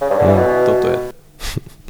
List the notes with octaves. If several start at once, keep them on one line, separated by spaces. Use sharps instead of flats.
C#3
G2
D3
E3
B2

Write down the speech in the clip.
Hm. toto je